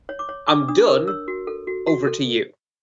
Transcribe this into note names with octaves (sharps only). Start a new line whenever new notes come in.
C#5
D6
C#5
D4 D6
D4 D#6
A#4 D#6
C#5 E6
F#4
A4
F#4
F#4
A4